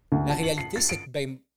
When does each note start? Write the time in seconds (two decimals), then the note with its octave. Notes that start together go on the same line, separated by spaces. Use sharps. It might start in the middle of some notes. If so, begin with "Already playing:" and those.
0.12 D2
0.29 A5
0.43 F#7
0.58 C7
0.76 A6
0.89 D7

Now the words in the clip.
la réalité, c'est que, ben,